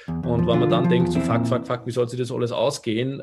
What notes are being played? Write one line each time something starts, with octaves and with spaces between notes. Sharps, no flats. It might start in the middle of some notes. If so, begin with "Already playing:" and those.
E2
E2
F3
D3 F4
F3
F3
E2
C4 E4
A#2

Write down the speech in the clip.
Und wenn man dann denkt, so fuck, fuck, fuck, wie soll sich das alles ausgehen,